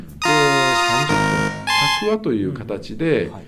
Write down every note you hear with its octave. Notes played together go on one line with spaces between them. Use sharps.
F4 A#5 D#6
G#1 A#4
G#5 A5 C6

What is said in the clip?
で30分タクワという形で